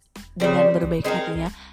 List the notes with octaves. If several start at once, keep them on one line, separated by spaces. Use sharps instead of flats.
C#3 G3 C4
G#3 C4 D#4 A#4